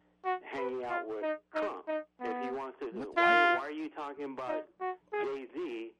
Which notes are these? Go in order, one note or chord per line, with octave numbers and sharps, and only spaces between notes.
F#4
B4
F4
D#4
D#4
D#4
B3
F4
D#4
F#4
G#4